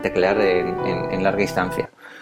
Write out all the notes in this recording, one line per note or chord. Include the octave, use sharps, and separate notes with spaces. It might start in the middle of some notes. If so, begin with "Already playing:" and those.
Already playing: A#2 D4
G4
F#4
C3 E3 B4
B4